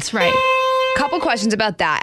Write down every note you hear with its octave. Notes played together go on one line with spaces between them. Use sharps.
C5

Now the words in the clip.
Correct. Right. Couple questions about that.